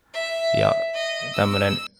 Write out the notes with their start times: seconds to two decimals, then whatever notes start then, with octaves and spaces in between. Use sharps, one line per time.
0.14 E5
0.94 D#5
1.34 E6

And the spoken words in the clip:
Ja tämmöinen